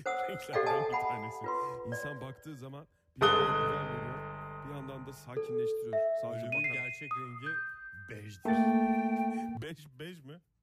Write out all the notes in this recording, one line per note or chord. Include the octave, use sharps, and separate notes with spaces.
C5 F#5 D#6 E6
G4 A4 D5 D#5 F5 G5
D#5 G#5 A5 D#6
F#5 B5
F4 B4 C6
D5
G1 G#3 A4 D#6 F#6 G7
A4
E5
D#7
C7
D#6
G6
A3 A#3 G5 A6